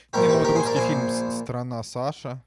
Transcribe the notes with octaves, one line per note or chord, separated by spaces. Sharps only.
A#1 G#2 D#3 G4 A#4
D#4 G4
G4 A#4
G#4 C5
A#4 D5
A#1 A#2 G#4 C5